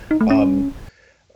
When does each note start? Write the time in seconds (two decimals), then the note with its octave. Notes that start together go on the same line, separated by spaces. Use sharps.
0.11 D#4
0.21 A3
0.30 C#4